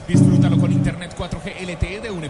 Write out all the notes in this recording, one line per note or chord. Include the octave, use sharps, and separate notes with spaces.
A2 C#3 F#3 C#4 D4